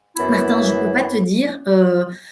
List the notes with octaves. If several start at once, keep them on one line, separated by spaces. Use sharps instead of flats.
F#2 E3 B3 E4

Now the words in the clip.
Martin, je ne peux pas te dire euh,